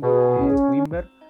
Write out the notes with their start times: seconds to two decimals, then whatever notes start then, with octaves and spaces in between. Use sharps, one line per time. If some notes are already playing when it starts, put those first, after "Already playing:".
0.02 B2 G#4
0.38 C#4